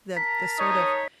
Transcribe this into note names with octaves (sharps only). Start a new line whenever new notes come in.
A#4 A5 A#5 B6
D#4 C#5 D#6